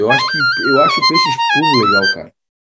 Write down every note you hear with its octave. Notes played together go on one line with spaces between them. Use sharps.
G#5
C6
G6
F6
G6
F6
E6
C#6
C6
C6
A#5
A#5
G#5
A#5
C6
E6
F6
G6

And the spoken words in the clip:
Eu acho que eu acho o peixe escuro legal, cara.